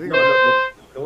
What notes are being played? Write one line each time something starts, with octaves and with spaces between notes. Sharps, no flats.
C5